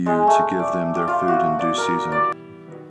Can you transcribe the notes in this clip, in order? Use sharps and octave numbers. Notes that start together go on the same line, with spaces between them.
G#3
A3
D5
G4
F4
F#4
D5
A#4
D5